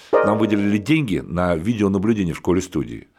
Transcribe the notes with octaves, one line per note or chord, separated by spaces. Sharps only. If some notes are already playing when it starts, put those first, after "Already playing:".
G#4 A#4 C5 D5 D#5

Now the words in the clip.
Нам выделили деньги на видеонаблюдение в школе-студии.